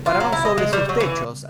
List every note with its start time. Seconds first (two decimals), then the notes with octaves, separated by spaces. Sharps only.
0.06 F4
0.20 F#3
0.32 E4
0.45 D#5
0.58 G#3
0.73 G3
0.89 F#3
1.00 E3